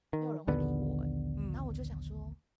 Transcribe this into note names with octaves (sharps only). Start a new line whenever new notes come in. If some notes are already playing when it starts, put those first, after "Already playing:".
D#3
A#1 D#2 D3 B3